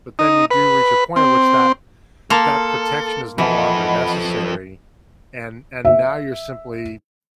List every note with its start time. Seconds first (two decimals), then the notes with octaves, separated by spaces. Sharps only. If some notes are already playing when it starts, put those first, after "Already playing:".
0.19 D#4
0.51 B4
1.16 C4
2.30 A#3 A4 A5 C6 F6
3.38 E3 F3 A4 D#5 F#5 B5
5.85 E5